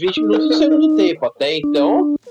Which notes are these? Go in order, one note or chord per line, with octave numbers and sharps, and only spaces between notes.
D#4
D4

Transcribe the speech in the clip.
20 minutos do segundo tempo. Até então,